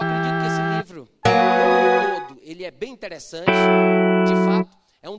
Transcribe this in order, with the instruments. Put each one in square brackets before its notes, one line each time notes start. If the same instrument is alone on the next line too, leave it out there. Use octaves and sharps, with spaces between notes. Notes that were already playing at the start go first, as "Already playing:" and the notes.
[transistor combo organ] E3 G4
[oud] F#3 A#3 [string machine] F#4 B4 D#6 [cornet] G#5
[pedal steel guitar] F#3 E4 A4 G5